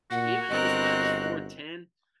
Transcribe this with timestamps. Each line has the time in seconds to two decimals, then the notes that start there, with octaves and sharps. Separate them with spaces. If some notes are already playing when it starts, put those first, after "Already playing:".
0.11 A#2 F#4 F#5
0.49 G1 C4 A#4 D#5 F#6